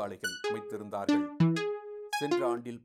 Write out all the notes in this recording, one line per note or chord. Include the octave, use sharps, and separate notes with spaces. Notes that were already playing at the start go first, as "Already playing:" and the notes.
F#6
G#4
D4
E3
G#4
G#5
F4